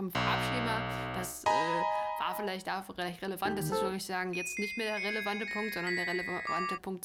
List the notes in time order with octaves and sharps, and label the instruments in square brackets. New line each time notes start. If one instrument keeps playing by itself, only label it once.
[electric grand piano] B1
D#5 G#5 A#5 B5
[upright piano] D#2 G4 G6
[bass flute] D#3
[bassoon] A4 [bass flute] C5
[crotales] D#7
C7
C#7
G#6
A#6
B6
B6
D6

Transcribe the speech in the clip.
im Farbschema. Das äh, war vielleicht dafür recht relevant. Das ist, würde ich sagen, jetzt nicht mehr der relevante Punkt, sondern der relevante Punkt